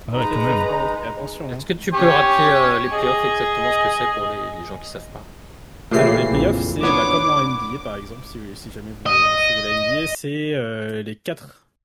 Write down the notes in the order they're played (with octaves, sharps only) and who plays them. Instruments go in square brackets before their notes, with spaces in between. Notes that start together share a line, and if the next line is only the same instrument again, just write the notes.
[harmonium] G#3 D#4 [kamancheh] B4 A#5
[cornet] G4 [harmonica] C#5 G#5
[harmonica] G#4 [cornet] D#5
[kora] A#2 C#3 E3 [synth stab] A3 G4 C7
[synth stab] A#1 F2
[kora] B3 [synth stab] D4 C#5 [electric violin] D6
[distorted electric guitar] D#5